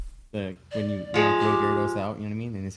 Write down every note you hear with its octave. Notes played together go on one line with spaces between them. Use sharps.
D5
F3 G#3
G4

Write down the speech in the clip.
The when you when you throw Gyarados out, you know what I mean, in his